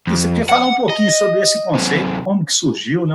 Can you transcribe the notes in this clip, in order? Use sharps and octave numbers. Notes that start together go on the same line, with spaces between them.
F2
F#5
D#5
C3 F#3